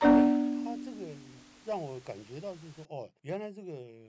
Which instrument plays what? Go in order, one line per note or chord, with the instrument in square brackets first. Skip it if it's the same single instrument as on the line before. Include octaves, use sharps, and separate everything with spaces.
[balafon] B3 D4 D5 A#5